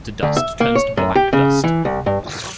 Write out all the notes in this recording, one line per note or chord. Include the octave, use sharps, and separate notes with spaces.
D2
E5
A#3
C#5
F#2
G4
C#3
E3
C2
G2